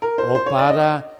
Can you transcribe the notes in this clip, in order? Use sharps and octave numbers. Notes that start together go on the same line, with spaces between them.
A#4
C5
C5
C#5
D5
D#5